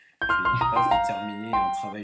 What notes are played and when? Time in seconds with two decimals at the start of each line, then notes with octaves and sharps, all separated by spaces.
0.22 G6
0.29 C6 F6
0.45 C6 F6
0.61 A#5 D#6
0.76 G5 C6
0.91 F5 A#5
1.53 G5 C6